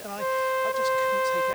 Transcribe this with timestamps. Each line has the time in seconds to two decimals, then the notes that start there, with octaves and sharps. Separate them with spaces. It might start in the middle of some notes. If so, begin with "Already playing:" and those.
0.19 C5
0.74 C5